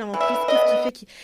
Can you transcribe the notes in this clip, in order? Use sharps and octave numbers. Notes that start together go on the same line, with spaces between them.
E3
E5
E3
D#5
B3